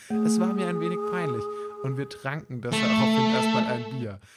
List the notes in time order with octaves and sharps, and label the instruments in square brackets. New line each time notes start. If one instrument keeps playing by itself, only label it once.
[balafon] A3 [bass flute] G#4
[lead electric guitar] A3